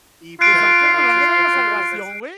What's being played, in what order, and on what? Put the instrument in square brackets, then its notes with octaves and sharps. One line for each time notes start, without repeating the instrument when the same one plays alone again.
[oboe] F4 [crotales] F#6 C7 D7